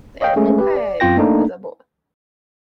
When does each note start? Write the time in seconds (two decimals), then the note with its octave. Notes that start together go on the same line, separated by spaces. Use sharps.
0.21 C#5 D#5 F5 G5
0.36 G#3 A3 C#4 G#4
0.59 G4 B4
0.76 D5
1.00 F#2 C4 F4 G5 A#6
1.17 A3 A#3 D4 D#4 A4